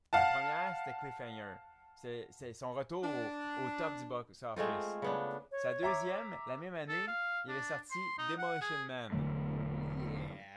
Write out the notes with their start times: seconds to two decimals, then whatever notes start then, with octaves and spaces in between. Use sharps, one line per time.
0.13 F5 F#5 A5
3.04 D4
4.56 G#3 A3 C4 F4
5.02 C#3 B3 D4
5.52 C#5
5.83 E5 A#5 D6
6.88 A4
7.08 F5
7.49 D4
7.91 C6
8.19 D#4
8.38 F#5
8.62 G#4
9.12 E1 D3 F#3 A3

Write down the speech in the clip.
La première, c'était Cliffhanger. C'est c'est son retour au, au top du box office. Sa deuxième, la même année, il avait sorti Demolition Man. Oh yeah!